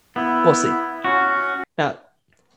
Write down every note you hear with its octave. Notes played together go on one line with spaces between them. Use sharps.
B3 E4
C#4 F#4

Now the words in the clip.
"We'll see." Now,